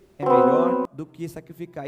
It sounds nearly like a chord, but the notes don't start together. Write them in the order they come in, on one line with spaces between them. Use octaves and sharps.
F#3 C4 B3